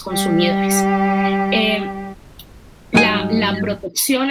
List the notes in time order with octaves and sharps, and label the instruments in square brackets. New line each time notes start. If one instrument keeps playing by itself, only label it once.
[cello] G3 G4
[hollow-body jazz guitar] G#2 F#3 G3 D#4 G4 G#5